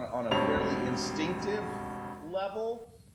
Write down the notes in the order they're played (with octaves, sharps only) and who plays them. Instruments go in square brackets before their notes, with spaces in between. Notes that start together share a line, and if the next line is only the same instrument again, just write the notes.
[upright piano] E1 A1 G2 C4 C#5 F7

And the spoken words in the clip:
a, on a fairly instinctive level,